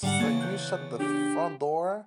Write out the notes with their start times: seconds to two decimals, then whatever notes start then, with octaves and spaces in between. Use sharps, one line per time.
0.03 G#2 D3 G3 F5 F#5 A5
0.20 E2 C#3 A#3 A5 G#6
0.41 F#6 G6
1.00 D4 G4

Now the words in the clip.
just like can you shut the front door?